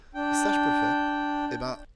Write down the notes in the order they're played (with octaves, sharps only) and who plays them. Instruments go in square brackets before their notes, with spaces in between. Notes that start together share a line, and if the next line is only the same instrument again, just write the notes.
[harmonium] D4 G5